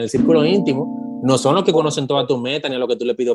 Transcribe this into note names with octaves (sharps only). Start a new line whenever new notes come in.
A#3 C4 D4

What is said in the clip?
el círculo íntimo. No son los que conocen toda tu meta ni a lo que tú le pides